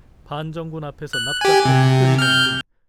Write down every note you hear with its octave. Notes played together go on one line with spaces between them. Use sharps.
F#6
G4 G#5
C3
F6 G6